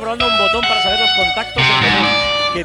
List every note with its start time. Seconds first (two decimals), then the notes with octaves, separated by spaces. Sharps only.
0.21 E5
0.64 F#5
1.58 C3
1.82 G#2
2.04 D5